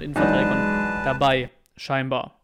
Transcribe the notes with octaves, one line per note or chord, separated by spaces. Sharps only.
E2 F#3 G#3 D4 D#4 B4 A5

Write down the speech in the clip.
Innenverteidigern dabei, scheinbar.